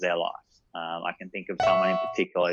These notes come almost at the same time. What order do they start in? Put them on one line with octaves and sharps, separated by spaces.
F#5 E5 C#6